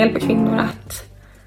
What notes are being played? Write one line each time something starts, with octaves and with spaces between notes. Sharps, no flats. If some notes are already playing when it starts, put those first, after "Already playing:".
Already playing: D#3 F#3
C#3 F3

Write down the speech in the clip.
hjälpa kvinnor att